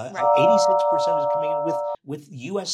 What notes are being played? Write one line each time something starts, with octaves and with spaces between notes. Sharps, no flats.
D5 F5 F#5 A#5 D6 E6